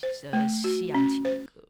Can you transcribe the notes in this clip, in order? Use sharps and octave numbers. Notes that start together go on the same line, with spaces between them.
C5
A3
F#4
C#4
C5